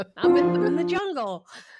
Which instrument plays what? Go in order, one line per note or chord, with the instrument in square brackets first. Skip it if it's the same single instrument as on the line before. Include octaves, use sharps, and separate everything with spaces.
[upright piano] D4 [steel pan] F4
[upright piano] F3